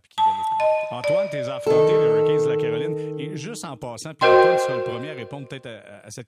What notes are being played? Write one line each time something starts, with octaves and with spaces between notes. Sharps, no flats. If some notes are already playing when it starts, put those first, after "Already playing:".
A5
D#5
D5
D#3 A4
F#4 A#4 C5 D#5 G5 C6